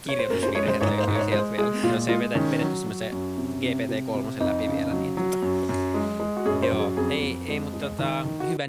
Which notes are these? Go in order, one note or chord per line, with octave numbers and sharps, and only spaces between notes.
C#5
C5
F#2 A#4
C5
G#3 C#5
C5
G#2 C#5
C5
G#2
C#5
G#3 C5
G#3 G#4
A#2 F4
G#3 F4
D#3 C#4
F#3
F#3
F#2
C3
C3
C3
C3
F2 D#4
C#3
F#3
F#3
F#2
F#2
G#3
G#3
F#4
F#2 G#4
C5
F#3
G#4
F2 G#4
F2
G#3
G#3
D#3
D#3
F#4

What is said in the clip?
kirjoitusvirheet löytyy sieltä vielä. Joo, se ei vedetty semmoisen GPT-3 läpi vielä. Niin tota. mm, joo, ei, ei mutta tota, hyvä